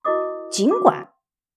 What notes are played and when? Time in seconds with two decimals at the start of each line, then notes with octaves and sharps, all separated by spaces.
0.04 E4 F#4 A#4 D#5 D6 D#6
0.71 D#4 F#4 D6